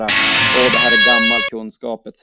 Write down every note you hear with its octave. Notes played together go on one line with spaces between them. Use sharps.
F#2 A2
D#2 C3
C#5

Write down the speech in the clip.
Mm. Och det här är gammal kunskap etc.